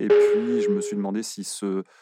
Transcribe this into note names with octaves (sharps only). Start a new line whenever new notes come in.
G#4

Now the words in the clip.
Et puis, je me suis demandé si ce